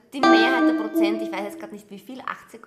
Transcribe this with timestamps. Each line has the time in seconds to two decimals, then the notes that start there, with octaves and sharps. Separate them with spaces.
0.23 E4 G4
0.59 D#4
0.95 E4